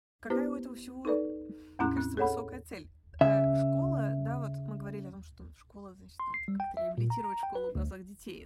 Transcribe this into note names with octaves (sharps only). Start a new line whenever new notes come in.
B3 E4 G4 B4 C5
D#4 A4 B4 D5
E2 A2 C#4 E4 A#5 F#6
C4 F#6
G#4 A4 C#5 F#5 B5
C#3 E5
C6
C7
G3
G5
E5
A#2
A#5
A#5
G5
B4
D2